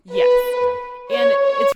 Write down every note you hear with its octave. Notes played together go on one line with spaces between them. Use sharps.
B4
C#5
C#5